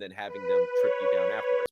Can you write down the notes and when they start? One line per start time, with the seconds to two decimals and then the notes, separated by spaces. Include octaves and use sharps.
0.25 B4
0.77 C#5